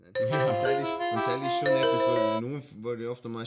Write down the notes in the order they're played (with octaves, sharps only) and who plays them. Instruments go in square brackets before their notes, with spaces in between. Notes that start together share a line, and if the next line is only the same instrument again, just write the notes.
[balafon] C5
[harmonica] E4 G4
[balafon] C5
[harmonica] F4
[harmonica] F4 [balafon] G#4
[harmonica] E4
F4
E4 G4
F4
[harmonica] E4 [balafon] C5
[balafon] A#4
C5
C#5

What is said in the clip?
Nicht? Ja. Und das ist, und das ist schon etwas, wo du, den wo du oft einmal